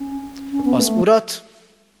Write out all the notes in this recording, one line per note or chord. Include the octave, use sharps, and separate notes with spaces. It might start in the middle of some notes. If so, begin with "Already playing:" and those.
Already playing: C#4
C#4
B3
A3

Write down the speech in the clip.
Az urat,